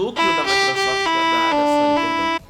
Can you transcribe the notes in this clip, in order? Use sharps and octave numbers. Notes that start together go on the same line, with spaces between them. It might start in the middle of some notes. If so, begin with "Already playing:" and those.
E4
G4
G4
E4
D4
E4